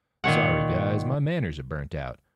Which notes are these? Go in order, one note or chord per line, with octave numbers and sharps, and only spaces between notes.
A#2 D#3 C#5 F#5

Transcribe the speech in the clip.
Sorry, guys, my manners are burnt out.